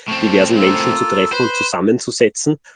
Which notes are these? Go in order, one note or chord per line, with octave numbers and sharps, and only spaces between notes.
A2 C4 A5 C#6
A#3 F4 A4
B4 C5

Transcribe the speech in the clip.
diversen Menschen zu treffen und zusammenzusetzen